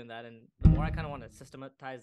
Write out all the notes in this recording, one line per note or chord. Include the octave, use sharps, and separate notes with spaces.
D#3